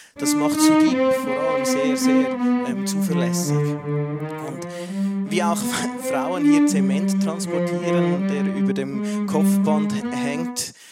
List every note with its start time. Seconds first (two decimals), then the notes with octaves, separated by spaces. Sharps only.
0.20 D4
0.56 D#4
0.93 C4
1.29 C4
2.02 C4
2.38 B3
2.75 G3
3.11 F3
3.47 D3
3.85 D3
4.20 D#3
4.56 F3
4.93 G3
5.29 G#3
5.66 B3
6.03 C4
6.39 D4
6.75 G3
7.47 F3
7.84 F3
8.21 G3
8.93 G#3
9.30 G3
9.66 G#3
10.02 B3